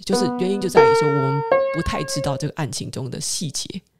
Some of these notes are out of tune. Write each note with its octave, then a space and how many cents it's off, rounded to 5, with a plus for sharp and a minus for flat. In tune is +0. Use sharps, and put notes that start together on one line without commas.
B3 -10
A#4 -40
C#5 -45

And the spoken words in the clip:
就是原因就在于说，我们不太知道这个案情中的细节。